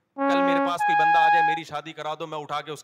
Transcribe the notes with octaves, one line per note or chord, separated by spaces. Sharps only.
C#4
G#5